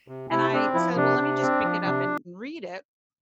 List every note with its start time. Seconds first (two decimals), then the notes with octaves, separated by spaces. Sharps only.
0.08 C3
0.30 C3 E4
0.53 C4 D4
0.74 F3 E4
0.96 C3 D4
1.19 C3
1.42 C4
1.64 F3
1.86 C3